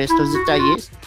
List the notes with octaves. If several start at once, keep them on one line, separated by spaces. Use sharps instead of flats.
E4
F#4
F#4
F4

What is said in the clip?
estos detalles,